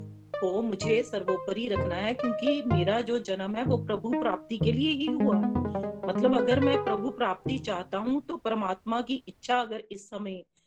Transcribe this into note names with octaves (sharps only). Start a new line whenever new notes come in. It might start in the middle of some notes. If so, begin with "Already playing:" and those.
Already playing: G#2 D#3
D5
G#2 D#3 D#5
C5
F2 C3 D#3 C5
D5
D#5
D5
G2 D#3 F4
G#2 D#3
D#4
F2 C3 D#3
B3
G#3
G#3
B3
F2 C3 D#3 B3
G#3
G3
G#3
G3
G#3
C4
B4
G2 D3 C5
B4
G#4
G4
F2 C3 D#3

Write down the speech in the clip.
को मुझे सर्वोपरि रखना है, क्योंकि मेरा जो जन्म है वो प्रभु प्राप्ति के लिए ही हुआ मतलब अगर मैं प्रभु प्राप्ति चाहता हूँ तो परमात्मा की इच्छा अगर इस समय